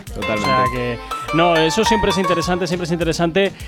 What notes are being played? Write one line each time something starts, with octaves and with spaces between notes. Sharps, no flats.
C4
C6
A4
E6
D5
A5
A#5
D6
C#5